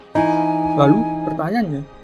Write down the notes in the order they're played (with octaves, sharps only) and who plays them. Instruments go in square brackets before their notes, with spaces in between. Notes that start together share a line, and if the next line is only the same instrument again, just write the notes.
[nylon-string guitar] E3 E4 [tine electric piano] D#4 [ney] G#5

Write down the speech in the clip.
Lalu pertanyaannya,